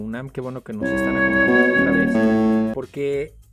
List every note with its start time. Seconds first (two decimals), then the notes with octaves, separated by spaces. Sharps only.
0.81 C2 C#5
1.47 B2
1.76 D#1
2.14 A2